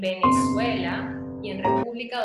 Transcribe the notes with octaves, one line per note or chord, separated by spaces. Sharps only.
G1 F2 C3 C6
A2 G3 C4 G4 A#5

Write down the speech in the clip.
Venezuela y en República